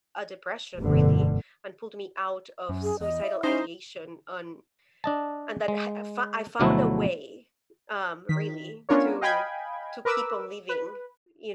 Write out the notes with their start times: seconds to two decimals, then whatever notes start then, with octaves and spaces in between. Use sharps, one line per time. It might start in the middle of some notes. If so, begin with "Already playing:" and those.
0.79 F1 G2 B2 D3
2.69 F#2
2.83 G#4
3.00 E2 D#5
3.22 E4
3.43 C#4 D#4 C5
5.04 D4 D#5 A5
5.68 G#3
6.60 D2 B2 F3 F#3 A3 E4
8.29 D#3 B6
8.89 B3 C#4 D4 F4 A#4 C#5
9.21 D#5 F5 G5 G#5 B5 G#6
10.05 A#4 B4 D6 E6
10.69 B4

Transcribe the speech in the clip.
a depression, really, and pulled me out of suicidal ideation. On and that I found a way, um, really, to to keep on living. You